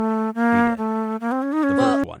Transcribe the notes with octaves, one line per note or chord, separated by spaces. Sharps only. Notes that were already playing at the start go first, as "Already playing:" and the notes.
Already playing: A3
A#3
A3
A#3
C4
C#4
D#4
C#4